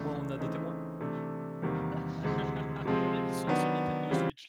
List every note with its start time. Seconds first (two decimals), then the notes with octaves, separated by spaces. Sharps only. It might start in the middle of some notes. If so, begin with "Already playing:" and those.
Already playing: C#2 C#3 E3 A3 D4
0.39 C#3 E3 A3 C4 D#4
1.01 C3 E3 A3 D4
1.62 E2 C3 D#3 G3 A#3
2.24 D2 C3 E3 G#3
2.85 C3 F3 G#3 C4 F4
3.47 D#3 F#3 B3 D4
4.10 C#3 E3 G3 C4 F4